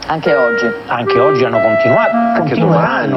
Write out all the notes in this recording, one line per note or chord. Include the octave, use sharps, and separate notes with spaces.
A#4
G4
E5
A#3
E3